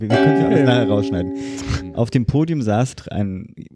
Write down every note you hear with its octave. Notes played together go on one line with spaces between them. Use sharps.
C#4 G4 E5 F#5